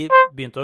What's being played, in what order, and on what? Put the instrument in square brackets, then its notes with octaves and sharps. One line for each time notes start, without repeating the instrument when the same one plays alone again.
[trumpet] C5